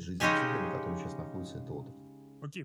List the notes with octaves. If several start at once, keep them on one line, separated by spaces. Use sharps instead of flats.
C#3 G#3 C#4 D#4 G4 G#5